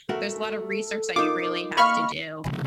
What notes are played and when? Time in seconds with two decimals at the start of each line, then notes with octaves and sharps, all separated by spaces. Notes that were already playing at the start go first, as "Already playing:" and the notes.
0.09 A3 F#4 A4 A#4
1.16 D#4 F4 A#4 D6
1.77 A#3 D#5 F5 B5 C#6 F6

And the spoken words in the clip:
there's a lot of research that you really have to do.